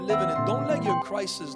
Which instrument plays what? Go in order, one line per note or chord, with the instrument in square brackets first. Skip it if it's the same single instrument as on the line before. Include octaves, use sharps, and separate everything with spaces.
[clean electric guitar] D#2 G5 B5 [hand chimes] E5 F#5 E6
[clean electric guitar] A#2 D3
A#2 E3 A#3
[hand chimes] G5 C6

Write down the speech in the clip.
living in, don't let your crisis,